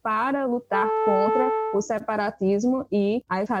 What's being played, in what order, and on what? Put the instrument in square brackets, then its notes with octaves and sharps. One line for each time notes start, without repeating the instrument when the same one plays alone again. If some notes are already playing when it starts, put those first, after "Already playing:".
[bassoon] A4